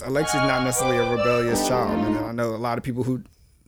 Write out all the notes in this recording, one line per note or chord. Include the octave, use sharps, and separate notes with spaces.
D#5 F#5 G#5 C#6 F6
B4 C5 G5 D6
D5 E6
G3 B3 D4 D#4 G4 A4
A3 D4 D#4 F4